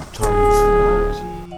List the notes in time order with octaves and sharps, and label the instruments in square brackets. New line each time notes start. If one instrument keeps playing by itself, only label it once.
[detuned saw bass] D1 [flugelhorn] G#4